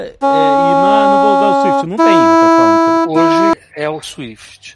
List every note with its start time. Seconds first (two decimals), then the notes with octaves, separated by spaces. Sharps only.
0.22 C#4
1.99 E4
3.15 E4